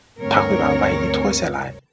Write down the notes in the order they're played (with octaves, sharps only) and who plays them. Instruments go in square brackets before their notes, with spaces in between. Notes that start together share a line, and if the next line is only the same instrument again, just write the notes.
[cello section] D2 G2 C4 A#4 C#5